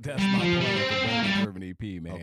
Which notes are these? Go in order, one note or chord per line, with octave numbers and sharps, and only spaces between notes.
G3
F3
G3
C4
C4
A#3
G3